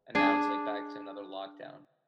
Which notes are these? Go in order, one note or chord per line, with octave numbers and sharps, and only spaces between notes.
D4 G#4